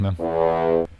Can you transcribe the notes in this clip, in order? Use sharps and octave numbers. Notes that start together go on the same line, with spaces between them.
E2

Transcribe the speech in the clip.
Ne?